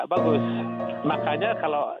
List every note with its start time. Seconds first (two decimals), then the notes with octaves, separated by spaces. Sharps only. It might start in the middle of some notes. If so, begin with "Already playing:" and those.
0.16 A#2 F3 A#3 C#5 D#5
0.80 C#5 D#5
1.05 D#5
1.11 A#2 F#3 A3 D5 E5
1.43 C#5 D#5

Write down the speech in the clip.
nggak bagus. Makanya kalau